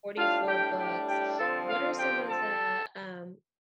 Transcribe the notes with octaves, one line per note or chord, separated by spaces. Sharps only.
A2 G3 D4 F4 F5
G4 G5
G4 G5
G4 G5
D3 F3 C4 A4 A5
F4 F5
G4 G5
A4 A5